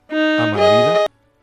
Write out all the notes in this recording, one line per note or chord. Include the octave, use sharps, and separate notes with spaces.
D#4
G#4 D#5